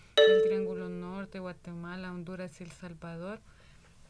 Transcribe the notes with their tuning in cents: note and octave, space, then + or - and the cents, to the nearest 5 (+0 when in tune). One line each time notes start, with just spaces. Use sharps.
A4 +0 D5 +0